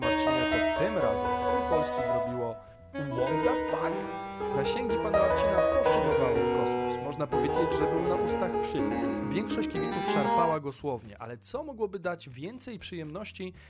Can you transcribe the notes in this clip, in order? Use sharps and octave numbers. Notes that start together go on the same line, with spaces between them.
D#4 C#5
D#5
E5
C#5
B3 C#5
B4
C#5
B4
D#5
E5
C#4
E4
B4
D#4 A#4
D#4 B4
D#3
E3
G3
G#4
G#4
A#4
E3 A#4
D#5
C#5
B4
C#5
D#5
C#5
D#3 B4
C#3
A#4
C#3
B2 A#4
B2 G#4
D#3
B4
E3
G4
D#3 G#4
C#3
G#4
A#2
G#4
A#4
G#4
G#2 C#4
A#2
G#2 C#4
D#4
A#2 G4
G3
G#3
A#3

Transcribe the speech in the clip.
Marcinie, to tym razem pół Polski zrobiło What the fuck? Zasięgi pana Marcina poszybowały w kosmos. Można powiedzieć, że był na ustach wszystkich. Większość kibiców szarpała go słownie, ale co mogłoby dać więcej przyjemności